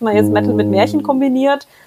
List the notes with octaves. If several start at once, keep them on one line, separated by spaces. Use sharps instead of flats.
G#2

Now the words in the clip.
man jetzt Metal mit Märchen kombiniert.